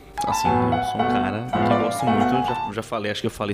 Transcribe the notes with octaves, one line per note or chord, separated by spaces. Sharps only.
G#5
B5
A5
A2 F#3 B3 G#5
F#5
B2 A3 F#5
A2 F3 G#3 B3 F#5
F5
D5
F5
G#5
B2 A3 F#5
F#5
G#5
A5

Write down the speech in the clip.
assim, eu sou um cara que gosto muito, já, já falei, acho que eu falei